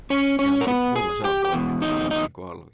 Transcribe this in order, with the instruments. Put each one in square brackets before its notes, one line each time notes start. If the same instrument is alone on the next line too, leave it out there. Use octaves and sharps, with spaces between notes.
[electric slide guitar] C#4 C#5
C#4 C#5
A#4
B3 B4
G#4 G#5
G4 G5
G5
E2 B2
D#4 D#5
D#4 D#5